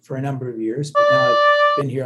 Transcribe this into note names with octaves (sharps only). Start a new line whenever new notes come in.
D5